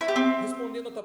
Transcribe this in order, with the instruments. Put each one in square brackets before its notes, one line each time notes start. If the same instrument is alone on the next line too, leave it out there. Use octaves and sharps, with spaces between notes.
[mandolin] E4
G4
C4